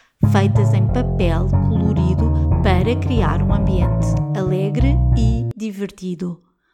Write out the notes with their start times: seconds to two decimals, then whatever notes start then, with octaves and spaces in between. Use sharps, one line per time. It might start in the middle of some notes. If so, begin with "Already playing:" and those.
0.23 G#2 C#3 G#3
0.55 A2 C#3 A3
0.88 F1
1.20 F1
1.53 F#2 C#3 F#3
1.75 F2 F3
1.85 C#3
1.96 E2 E3
2.18 D#2 D#3
2.51 F1 E2 E3
2.83 F#2 D#3
3.06 D3
3.16 F#1
3.27 D3
3.49 A1 D3
3.81 A1 D#3
3.91 D3
4.00 D#3
4.14 D3
4.46 D3
4.79 B1
5.12 A#2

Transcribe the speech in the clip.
feitas em papel colorido para criar um ambiente alegre e divertido.